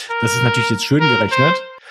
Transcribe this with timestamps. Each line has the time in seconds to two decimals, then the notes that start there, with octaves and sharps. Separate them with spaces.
0.10 A#4
1.01 A#4
1.32 C5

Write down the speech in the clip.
Das ist natürlich jetzt schön gerechnet,